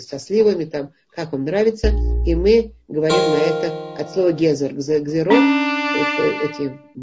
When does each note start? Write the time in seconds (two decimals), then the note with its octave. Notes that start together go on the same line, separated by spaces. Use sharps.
1.84 A#1
3.10 D#3 F3 F4 A#4
5.30 C#4 D4